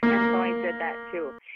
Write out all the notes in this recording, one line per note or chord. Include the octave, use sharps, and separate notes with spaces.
A#3